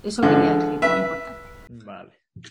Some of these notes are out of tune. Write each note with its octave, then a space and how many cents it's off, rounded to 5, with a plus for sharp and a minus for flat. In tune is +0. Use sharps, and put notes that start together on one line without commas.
D3 +0 F3 -45 G#3 +5
B4 -25 E5 +0